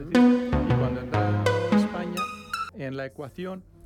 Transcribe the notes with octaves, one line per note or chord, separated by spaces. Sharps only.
B3
D2
B2
G#2
B4
G#3
D#6
E6